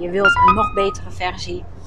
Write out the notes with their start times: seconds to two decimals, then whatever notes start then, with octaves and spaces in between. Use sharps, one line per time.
0.25 F6
0.36 B5
0.48 D#6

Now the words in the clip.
Je wilt een nog betere versie